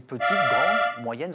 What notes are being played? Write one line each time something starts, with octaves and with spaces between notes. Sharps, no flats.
D5 E5 F5